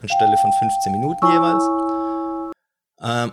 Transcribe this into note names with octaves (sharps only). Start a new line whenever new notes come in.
F5 G5
E4 C#5 G#5 C#6 E6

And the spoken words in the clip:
anstelle von 15 Minuten jeweils. Ähm,